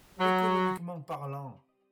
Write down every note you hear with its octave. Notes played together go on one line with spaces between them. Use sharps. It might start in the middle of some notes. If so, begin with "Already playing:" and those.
F#3